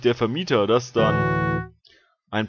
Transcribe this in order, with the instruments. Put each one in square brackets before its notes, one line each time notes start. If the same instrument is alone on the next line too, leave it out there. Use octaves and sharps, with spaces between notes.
[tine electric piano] D2 A2 E3 [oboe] F#4